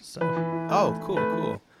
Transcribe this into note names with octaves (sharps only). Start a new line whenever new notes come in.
E3 B4
E3
E4
A3
E3
A3
A3 B4
E3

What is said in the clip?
So, Oh, cool, Yeah. cool.